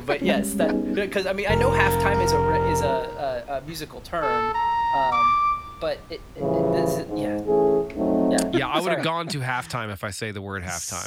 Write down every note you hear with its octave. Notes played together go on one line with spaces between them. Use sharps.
G3 G#3 C#4
G3 B3 C#4 D#4 G#4
F1 A#4
A4
A#5
D6
A2 C#3 E3 F3 G3
G#2
E3 A3 C#4 G#4
F2 F#3 A3 C4 D#4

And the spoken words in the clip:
But yes, that because I mean I know halftime is a is a, a, a musical term, um, but it, it, it this is, yeah. Yeah, yeah, I would have gone to halftime if I say the word halftime.